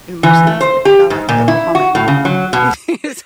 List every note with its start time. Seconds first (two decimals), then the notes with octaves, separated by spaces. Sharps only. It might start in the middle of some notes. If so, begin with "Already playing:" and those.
0.23 E3
0.47 A3
0.61 C5
0.85 G4
1.10 G#2
1.29 A#2
1.48 E4
1.75 F#4
1.95 A2
2.08 C#3
2.25 F#3
2.53 B2